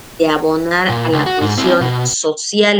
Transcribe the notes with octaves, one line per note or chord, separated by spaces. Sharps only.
A#2
C#2
F#4
G#2
C4 E4
B2